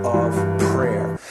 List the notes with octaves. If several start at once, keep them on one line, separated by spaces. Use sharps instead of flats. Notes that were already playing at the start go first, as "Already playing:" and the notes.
Already playing: G2
E3 G3
G2
E3 G3
G2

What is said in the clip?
of prayer.